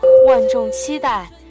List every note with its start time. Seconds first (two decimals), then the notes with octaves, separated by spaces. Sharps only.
0.03 C5